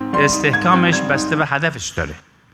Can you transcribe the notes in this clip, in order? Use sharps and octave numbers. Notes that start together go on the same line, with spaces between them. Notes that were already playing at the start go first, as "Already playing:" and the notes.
Already playing: G#2 C4
G3 C6
D#4
G#2 G#6
C4
G3 G#6
D#4